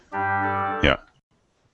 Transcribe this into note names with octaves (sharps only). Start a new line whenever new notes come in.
G2 G3 D4 G4
A4 D5